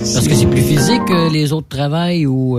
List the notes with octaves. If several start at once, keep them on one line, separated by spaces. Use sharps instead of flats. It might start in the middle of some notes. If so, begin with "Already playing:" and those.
Already playing: A#2 G#3
C2 A#2 F3 G#3
G#2 G3 A#3 G6
A#5
C6
C#6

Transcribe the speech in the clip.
Parce que c'est plus physique que les autres travails ou...